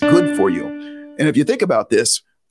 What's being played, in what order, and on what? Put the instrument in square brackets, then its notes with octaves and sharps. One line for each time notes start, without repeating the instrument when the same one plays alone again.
[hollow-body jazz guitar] D4